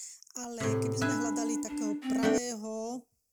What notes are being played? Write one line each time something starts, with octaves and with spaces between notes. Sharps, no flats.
A2 C3
D4 B4 E5 G#5
D4
C4
A3 D4 G5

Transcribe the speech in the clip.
Ale keby sme hľadali takého pravého